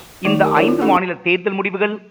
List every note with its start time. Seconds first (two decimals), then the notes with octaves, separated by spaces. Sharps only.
0.25 D#3 A3 D#4 D5 D6
0.43 G4 A#4
0.57 D4 E4 A#4 C#5 D5
0.68 F4
0.81 C#4 D#4 G4 A4 F#5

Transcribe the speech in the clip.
இந்த ஐந்து மாநில தேர்தல் முடிவுகள்